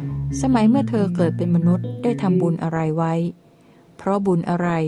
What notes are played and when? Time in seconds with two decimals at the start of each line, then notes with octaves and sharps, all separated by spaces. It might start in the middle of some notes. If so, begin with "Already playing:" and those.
Already playing: C#3
0.09 C#2
0.31 C#3
0.53 A3
0.74 A#2
0.96 F3
1.18 A#2
1.40 F3
1.62 A#2
1.84 B3
2.06 C#3
2.28 F#3